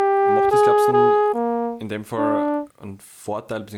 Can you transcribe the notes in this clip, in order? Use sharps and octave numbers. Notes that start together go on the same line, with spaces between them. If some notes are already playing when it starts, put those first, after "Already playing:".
Already playing: G4
G#4
G#4
A#3
D4